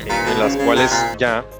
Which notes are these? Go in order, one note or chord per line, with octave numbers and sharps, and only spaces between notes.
A#2
B2
C#3
C#3
C3
A#2